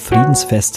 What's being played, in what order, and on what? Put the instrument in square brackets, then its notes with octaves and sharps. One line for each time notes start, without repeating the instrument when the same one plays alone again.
[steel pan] F#4